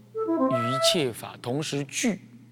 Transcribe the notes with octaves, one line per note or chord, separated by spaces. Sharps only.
A4
E4
C4
E5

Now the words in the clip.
与一切法同时聚，